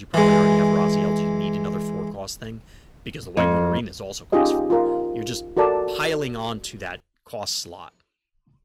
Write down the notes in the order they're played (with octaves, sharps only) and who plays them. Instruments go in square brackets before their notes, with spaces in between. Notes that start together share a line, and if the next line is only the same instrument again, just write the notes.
[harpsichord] E3 G#3
[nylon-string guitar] F2
[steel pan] C#4 D#4 F4 G4 G#4 D#5
F4 A#4
F#4 A4 A#4 D5 A5